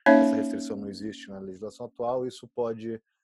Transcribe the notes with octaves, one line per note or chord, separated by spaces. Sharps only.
A#3 C#4 D#4 C#5 E5